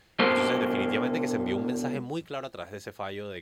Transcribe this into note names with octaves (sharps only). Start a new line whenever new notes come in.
B2 G#3 A4 A#4 C5